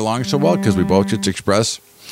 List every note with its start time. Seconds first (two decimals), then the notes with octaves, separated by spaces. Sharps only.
0.16 G3